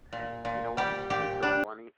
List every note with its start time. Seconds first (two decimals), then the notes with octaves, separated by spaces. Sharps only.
0.13 A#2
0.45 A#2
0.77 G3 G4
1.10 A#2 G4
1.43 G3 D4